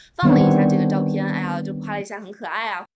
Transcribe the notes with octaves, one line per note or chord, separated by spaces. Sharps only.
D#3 G3 B3 C4 D4 C#5